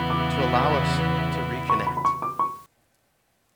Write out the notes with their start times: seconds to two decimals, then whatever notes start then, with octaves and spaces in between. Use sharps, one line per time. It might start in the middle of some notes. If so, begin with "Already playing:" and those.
Already playing: E2 C#3 E3 B3 E4
0.10 D6
1.70 C#6
1.87 B5
1.97 B5
2.05 C#6
2.22 D6
2.39 C#6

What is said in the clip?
to allow us to reconnect.